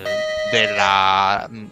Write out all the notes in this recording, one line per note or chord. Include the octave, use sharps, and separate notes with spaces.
D#5 B6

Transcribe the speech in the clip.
de, de la